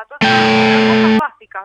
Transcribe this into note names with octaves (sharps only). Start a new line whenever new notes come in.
A3 G5